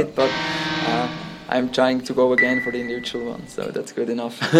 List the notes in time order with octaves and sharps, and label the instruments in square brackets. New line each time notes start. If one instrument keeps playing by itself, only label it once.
[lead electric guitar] E3 D#4
[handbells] B6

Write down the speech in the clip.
it, but. Uh, I'm trying to go again for the individual one, so that's good enough.